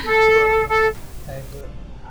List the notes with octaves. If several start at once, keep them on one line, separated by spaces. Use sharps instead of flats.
A4
A4